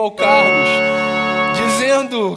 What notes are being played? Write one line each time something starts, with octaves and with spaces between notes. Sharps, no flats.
D2 F#3 C#5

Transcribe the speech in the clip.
ao Carlos, dizendo: